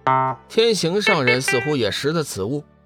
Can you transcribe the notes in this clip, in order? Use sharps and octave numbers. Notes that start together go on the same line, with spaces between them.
C3
A4
A4
G4